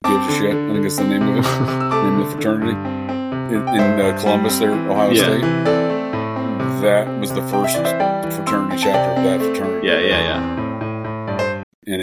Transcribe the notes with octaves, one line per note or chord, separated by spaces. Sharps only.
C4 A5 D6
D3
D3
D3
C4
C3
C3
C3
E6
A3 A5 D6
D3
D3
G2
C4
C4
C3
C3
G5
G2 C5 E5
G2
G3
C4
E3
C4
C3
E3
C4 A4 D5
A3
A2
C4
C3
C3
C4
C3
C4 G5
E5
E3 D5
C5 E5
G3 D5 G5
E3
C4 C6 E6
C4
A5
C3 D5 G5
C4
A3
A3
A3
E2
C4
A2
A2
A2
G2 D5
C5